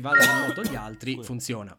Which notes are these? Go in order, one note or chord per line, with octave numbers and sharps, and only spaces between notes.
F6 A#6